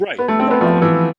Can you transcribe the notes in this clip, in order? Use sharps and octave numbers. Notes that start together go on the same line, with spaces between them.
B3
A3
C4
B3
F3
E3